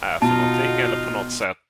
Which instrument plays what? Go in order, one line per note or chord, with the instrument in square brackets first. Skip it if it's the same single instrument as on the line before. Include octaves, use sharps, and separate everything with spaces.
[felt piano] B2 [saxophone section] D#4 F4 [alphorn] F#4 [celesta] A5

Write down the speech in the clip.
är för någonting eller på något sätt